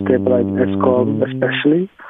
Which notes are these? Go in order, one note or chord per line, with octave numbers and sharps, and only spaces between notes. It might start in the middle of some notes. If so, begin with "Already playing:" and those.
Already playing: G2
A2
C3